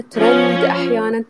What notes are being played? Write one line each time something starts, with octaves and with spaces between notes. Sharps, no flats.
F3 C#4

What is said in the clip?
ترند أحيانا